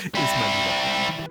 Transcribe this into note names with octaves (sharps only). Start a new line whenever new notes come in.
G3 E4